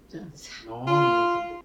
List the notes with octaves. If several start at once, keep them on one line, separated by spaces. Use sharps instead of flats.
F4